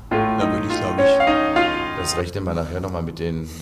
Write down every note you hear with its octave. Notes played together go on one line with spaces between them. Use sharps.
A2 A3 F4
D#4
F4
C#4 C#5
F5
D#4 D#5
F4 F5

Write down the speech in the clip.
Da würde ich, glaube ich, Das rechnen wir nachher nochmal mit den,